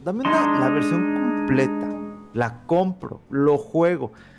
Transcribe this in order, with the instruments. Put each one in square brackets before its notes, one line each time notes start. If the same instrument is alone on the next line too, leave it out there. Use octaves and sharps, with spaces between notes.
[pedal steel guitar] G#3 D4 D#4 C6